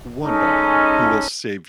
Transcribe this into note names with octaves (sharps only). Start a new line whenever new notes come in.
G#3 C#4 D#4 A4